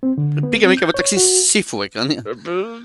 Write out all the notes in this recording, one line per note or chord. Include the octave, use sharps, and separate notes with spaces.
C4
D3
B3
C4
G6
C#5
F#4